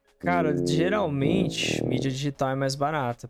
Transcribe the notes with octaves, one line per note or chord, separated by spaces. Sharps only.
F2
A1
D#1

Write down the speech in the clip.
Cara, geralmente mídia digital é mais barata.